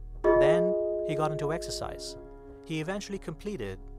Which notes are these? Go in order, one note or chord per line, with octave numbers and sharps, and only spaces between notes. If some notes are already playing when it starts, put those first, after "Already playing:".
F4 G#4 D#5